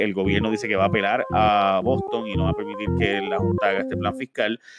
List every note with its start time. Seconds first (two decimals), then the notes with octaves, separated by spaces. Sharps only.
0.25 F2 C#3 E3 G#4
0.41 A#4
0.51 G#4
0.64 A#4
0.77 G2 F3 C5
1.30 F2 C3 F3
1.82 G2 F3
1.95 G4
2.08 G#4
2.21 C5
2.34 E2 C3 E3 A#4
2.48 G#4
2.60 A#4
2.74 C5
2.87 F2 C3 F3 A#4
3.00 F4
3.13 G4
3.27 G#4
3.39 G2 F3 A#4
3.58 C5
3.65 A#4
3.79 C4
3.92 G2 F3